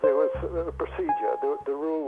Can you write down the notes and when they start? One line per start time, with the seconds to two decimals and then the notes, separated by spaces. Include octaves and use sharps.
0.04 C5
0.35 C2
1.09 G#5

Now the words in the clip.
there was a procedure. The, the rule